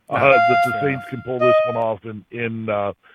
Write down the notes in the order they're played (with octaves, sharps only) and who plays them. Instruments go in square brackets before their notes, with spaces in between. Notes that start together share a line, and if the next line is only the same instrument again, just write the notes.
[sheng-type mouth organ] F5
D#5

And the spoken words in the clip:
uh, that the Saints enough. can pull this one off in in uh,